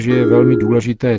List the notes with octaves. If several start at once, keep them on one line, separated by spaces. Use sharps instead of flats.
D4 E4 F4 G#4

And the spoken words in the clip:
že je velmi důležité